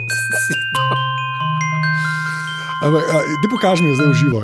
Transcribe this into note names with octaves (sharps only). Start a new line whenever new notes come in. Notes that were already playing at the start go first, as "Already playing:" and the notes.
Already playing: A#2 D#7
G6
G6
F7
C3 C6
G7
D#7
D#3 C6
C7
D#3
G6
F6
F6
G7
C6
C6
C7
C6
G7
D#7
D#3 F6